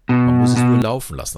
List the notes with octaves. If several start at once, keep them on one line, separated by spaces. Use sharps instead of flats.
B2
B2